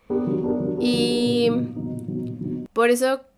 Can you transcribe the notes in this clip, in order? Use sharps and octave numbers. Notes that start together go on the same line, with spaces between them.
B3 D4 G4 A#4
F#3
B3 D4 G4 A#4
F#3
B3 D4 G4 A#4
F#3
B3 D4 G4 A#4
A#2
F#3 B3 D#4
A#2
F#3 B3 D#4
A#2
F#3 B3 D#4
A#2
F#3 B3 D#4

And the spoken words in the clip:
y por eso